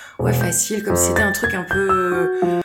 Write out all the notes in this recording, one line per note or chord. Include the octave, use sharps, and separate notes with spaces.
E1
G6
F2
A6
G#6
G6
E6
F#4
F3